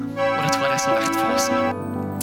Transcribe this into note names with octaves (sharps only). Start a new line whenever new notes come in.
C#5 G5 B5 E6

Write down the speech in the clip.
Og det tror jeg det er så verdt for oss òg.